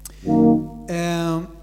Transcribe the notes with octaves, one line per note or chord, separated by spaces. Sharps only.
F#2 D#3 A#3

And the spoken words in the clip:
Eh,